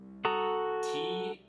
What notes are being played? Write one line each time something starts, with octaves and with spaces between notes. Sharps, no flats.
F#4 A4 A#5 D#6